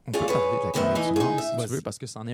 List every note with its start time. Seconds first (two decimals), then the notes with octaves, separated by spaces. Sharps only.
0.13 F4 G#4 C#5 D5 F5
0.28 G#4 B4 C#5
0.74 D2 B2 D#3 B3 C5 E5
0.95 E3 D#4 G#4 D#5
1.16 D#4 G#4
1.38 E5